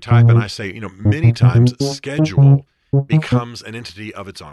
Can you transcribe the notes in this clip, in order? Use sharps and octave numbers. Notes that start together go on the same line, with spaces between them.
A#2
G#2
A#2
B2
A#2
B2
C#3
D#3
C#3
C#3
D#3
B2